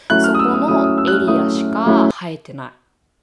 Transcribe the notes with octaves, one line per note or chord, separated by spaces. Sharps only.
F#3 A3 C#4 E4 F#6
F6
D#6
E6
D#6
F#3 A3 C#4 E4 D#6
D#6
E6
F#6
F6
F#3 A3 C#4 E4 D#6
F#3 A3 C#4 E4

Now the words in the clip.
そこのエリアしか生えてない。